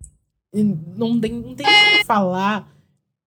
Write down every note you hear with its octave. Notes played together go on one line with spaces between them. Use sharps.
G#4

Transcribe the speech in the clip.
não tem, não tem nem como falar